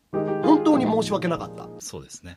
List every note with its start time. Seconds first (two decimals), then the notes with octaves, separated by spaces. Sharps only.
0.13 D#3 G#3 D#4 G4
0.28 G4
0.43 F4 G#4
0.73 A#2 F3 G#3 D#4